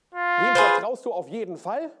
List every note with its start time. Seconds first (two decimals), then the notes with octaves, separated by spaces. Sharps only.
0.15 F4
0.55 G#4 B4 C5